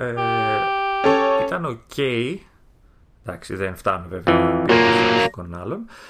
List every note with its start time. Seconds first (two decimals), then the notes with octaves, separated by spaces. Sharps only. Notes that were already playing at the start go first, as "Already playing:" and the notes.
0.18 G4
1.04 C#4 A4 C#5
4.27 F2 E3
4.69 A#2 F#3 A#3